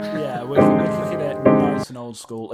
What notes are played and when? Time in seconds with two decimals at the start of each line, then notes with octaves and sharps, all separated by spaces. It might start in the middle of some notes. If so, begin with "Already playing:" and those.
Already playing: G#3 D#4
0.56 D3 G#3 C4 D#4 G4
1.45 D3 G#3 C4 D#4 G4